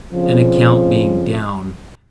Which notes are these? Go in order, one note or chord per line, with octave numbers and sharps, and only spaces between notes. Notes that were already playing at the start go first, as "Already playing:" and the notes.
F2 C#3 F3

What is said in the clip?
an account being down